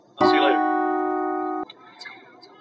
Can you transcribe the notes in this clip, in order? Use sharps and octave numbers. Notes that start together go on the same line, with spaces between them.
D#4 F#4 G5 B5